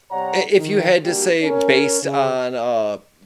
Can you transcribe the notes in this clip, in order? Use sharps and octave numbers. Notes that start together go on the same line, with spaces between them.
C3 G3 C#5 D5 F#5 A#5
D#3
G3 A#3 D4 F#4 G4
C#4 A#4 C#5
C#3